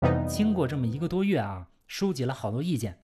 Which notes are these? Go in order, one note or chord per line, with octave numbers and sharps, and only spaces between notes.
F2 C3 E3 G3 B3 D#4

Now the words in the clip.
经过这么一个多月啊，收集了好多意见。